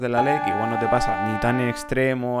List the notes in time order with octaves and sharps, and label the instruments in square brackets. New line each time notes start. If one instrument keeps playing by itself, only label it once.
[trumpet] D4 [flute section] G5 [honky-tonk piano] G#5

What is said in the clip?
de la ley, que igual no te pasa ni tan extremo